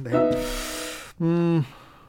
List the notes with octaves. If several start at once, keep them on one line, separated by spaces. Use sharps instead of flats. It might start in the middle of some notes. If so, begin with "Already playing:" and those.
B3 D#4 E5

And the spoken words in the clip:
네. 음,